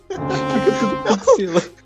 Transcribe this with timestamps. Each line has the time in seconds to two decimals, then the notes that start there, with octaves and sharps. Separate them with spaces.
0.17 F#1 D2 C4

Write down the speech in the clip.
Fica tudo pixelado.